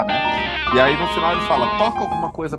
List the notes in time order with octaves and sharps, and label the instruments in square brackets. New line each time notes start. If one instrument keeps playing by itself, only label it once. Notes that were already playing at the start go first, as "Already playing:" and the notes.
Already playing: [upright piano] D#5 G#5
[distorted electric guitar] D4 [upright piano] G5
[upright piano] A#5
[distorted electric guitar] G4
F4
D#4
D4
[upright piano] D6
[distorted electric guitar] C4 [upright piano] C6
[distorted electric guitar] A#3 [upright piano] A#5
[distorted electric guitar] G#3 [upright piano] A#5
[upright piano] C6
D6
A#5
C6
G#5
G5
G#5